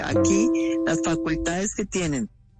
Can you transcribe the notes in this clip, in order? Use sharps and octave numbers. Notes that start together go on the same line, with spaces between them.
E4 C5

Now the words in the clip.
Aquí las facultades que tienen